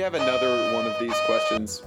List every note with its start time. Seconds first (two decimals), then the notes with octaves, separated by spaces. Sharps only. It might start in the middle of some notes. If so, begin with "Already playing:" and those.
0.18 D#5
1.09 D#5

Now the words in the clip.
have another one of these questions